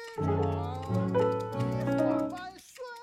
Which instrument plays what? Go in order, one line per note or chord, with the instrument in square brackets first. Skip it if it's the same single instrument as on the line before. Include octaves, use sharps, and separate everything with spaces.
[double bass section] F#2 D#3 A3 C#4 [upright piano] A4
[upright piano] G#4
A4
[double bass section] A1 A2 F#3 C#4
[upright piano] B4
A4
[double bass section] B1 B2 F#3 A3 C#4
[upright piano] C#4
D#4
E4